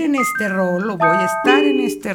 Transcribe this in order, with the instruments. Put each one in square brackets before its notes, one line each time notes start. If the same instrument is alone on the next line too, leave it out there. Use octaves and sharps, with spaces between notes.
[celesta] D#6 C7
G6
E5 A5 D#6 G6 C#7
D4 G4 G#4 D#7 F#7